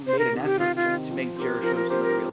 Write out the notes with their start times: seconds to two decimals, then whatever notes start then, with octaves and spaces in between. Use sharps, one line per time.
0.07 C3 C5
0.19 A#4
0.33 D#3 C4 G4
0.45 G4
0.58 C3 F4
0.76 F4
0.84 D#3 C4 G4
1.11 F3
1.36 C4 G4 A#4
1.62 F3 A#4
1.76 A#4
1.90 C4 G4 A#4 C5
2.03 A#4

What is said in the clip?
made an effort to make JeriShow seem like a real